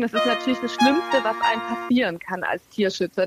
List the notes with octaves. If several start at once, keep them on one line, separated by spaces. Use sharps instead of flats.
A#3 F4 D#5
A#3 F4 G#5
A#5
A#3 F4 A#5